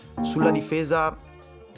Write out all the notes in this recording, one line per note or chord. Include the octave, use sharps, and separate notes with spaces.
D#2
D#3 A3 D#4 G#4